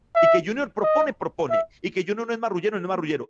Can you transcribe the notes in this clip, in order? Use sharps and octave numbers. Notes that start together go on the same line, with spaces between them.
E5
D#5
E5